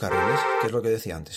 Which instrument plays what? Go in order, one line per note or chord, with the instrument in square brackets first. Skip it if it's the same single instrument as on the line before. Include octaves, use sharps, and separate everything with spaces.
[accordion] G4 A4 A#4 C5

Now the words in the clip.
carriles, que es lo que decía antes.